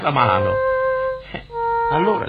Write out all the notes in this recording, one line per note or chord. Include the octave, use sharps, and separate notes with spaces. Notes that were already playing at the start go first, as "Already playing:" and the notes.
C5
A#4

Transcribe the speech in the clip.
la mano. Allora